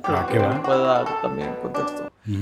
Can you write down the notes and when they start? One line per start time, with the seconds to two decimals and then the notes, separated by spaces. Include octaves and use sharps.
0.04 E3 B3 G4
0.17 F#4
0.28 C4
0.39 C4
0.52 C4
0.55 D4
0.64 F#4
0.73 E4
0.85 F#4
0.95 A4
1.06 A4
1.41 B2 F#3 B3
1.74 D4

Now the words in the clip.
Creo que, puede dar también contexto.